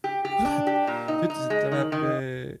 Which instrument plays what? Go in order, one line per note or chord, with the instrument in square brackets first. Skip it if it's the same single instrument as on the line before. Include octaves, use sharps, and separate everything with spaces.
[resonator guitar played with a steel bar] G4
G4
D4
G4
A#2
D#4
D#4
G#3
D#3
D#3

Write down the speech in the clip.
kus sa lähed? ta ütles, et ta läheb,